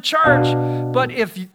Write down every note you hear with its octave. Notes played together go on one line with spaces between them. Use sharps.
B2 D4 F5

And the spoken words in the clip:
church. But if